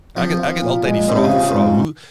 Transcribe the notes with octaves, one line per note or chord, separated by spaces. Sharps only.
F3 C4
F4
A#2
G#3
G#2 C4
C3
C#3
F4
C#3
G#2